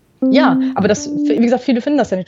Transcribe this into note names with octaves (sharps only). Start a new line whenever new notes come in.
C4
D4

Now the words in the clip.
Ja, aber das, wie gesagt, viele finden das ja nicht.